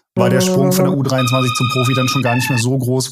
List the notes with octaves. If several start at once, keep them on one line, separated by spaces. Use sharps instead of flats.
F#3
D#6
A5